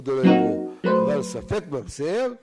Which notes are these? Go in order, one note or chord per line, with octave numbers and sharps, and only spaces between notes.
F#3 A#3 C4 D#4 F#4
F#3 A3 B4 C5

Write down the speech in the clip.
דלא יבוא, אבל ספק ממזר